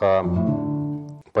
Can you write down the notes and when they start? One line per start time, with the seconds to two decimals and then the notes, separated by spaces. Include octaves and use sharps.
0.24 F2
0.36 A2
0.47 D3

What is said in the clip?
по